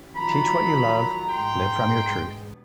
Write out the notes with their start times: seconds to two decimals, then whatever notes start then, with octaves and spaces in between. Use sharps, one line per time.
0.16 D#3 F3 F#3 A#5 B5
1.30 G#2 G#3 G5 C6